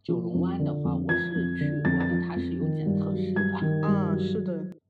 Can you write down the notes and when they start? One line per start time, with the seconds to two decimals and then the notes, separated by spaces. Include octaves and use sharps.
0.08 F3
0.34 F2
0.60 D3
0.85 F2
1.09 F3 G#6
1.35 F2
1.61 D3
1.85 F2 A6
2.01 A6
2.11 F3
2.36 F2
2.61 D#3
2.86 G2
3.12 F#3
3.36 G2 G#6
3.62 D#3
3.87 G2
4.12 F#3